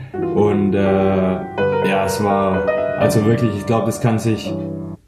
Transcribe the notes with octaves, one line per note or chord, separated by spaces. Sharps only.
G2 E3 F4 F#4
F4
F#4
G4
G2 D3 B4
A#4
B4
A#4
A#4
B4
D#5
E5
F#2 D3 D5
G2 E3 C#5